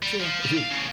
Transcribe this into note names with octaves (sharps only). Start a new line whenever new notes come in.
G3
F3
G3
F5
A2 C#3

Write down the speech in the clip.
Es decir,